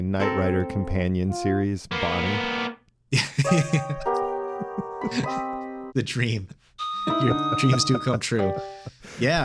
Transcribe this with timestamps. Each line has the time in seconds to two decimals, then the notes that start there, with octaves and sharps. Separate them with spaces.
0.20 C4 A4 A#4
1.30 F4
1.91 A#3 B3
3.44 C#5 D#5 G5
4.06 B3 G4 A#4
5.01 B5
5.24 C4 D#5 B5
6.79 D#6
7.07 D#4 E4
7.27 D3 D#4
8.39 G4 D5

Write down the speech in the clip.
Knight Rider companion series, Bonnie. the dream. Your dreams do come true. Yeah,